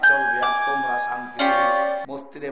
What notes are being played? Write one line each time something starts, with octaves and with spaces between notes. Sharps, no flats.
G#5 G6
D6
C#4 F4 G4 D5